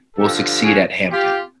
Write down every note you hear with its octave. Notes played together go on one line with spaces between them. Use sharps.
G2 D3 F3 G4 A4
F#4 G#4
F4 G4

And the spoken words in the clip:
will succeed at Hampton?